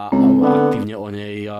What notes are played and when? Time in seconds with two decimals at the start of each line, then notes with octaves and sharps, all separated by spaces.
0.12 C#2 C4
0.42 D3 B3